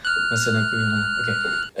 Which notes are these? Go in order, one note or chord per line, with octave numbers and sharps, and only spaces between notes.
F6 F#6